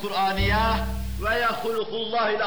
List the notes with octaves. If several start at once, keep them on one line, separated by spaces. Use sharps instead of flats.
B1 G2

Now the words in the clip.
Kur'aniye veya hulukullahil